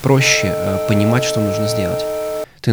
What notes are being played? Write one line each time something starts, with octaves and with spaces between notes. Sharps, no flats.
D#4 A4 G5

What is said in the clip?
проще э, понимать, что нужно сделать. Ты